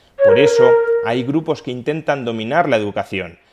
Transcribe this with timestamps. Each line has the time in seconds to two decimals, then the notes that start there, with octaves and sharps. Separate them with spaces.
0.19 C#5
0.29 A#4
0.43 A#4
0.55 A#4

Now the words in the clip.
Por eso hay grupos que intentan dominar la educación,